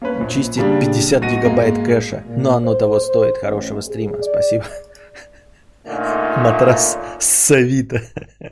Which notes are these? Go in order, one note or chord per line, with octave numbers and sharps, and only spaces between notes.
A#3 C#4 B4
A#1
C#3 G3 A#3 D4
B1 F#4 A#6 D#7
G#2 G#3 A#3
A#2
C5
C5
A1
G#4
D5
A#2 D3 A3 C#4 D#4 F4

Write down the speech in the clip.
чистить 50 гигабайт кэша. Но оно того стоит. Хорошего стрима. Спасибо. Матрас Савита.